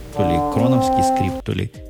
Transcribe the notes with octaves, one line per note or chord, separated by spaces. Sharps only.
D3
C4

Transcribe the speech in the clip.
то ли кроновский скрипт, то ли